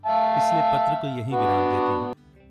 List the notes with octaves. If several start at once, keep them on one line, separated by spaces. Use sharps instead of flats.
E5 F5 A5
B3 D4 F#4